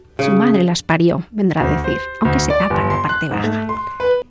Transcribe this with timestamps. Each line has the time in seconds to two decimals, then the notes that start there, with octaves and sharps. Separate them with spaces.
0.19 C#3
1.60 D2
1.84 C5
2.25 D2
2.50 D5
2.70 G1
2.90 C6
3.09 F#6
3.31 G#2
3.44 A3
3.69 C6
4.00 B4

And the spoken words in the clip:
su madre las parió, vendrá a decir, aunque se tapan la parte baja.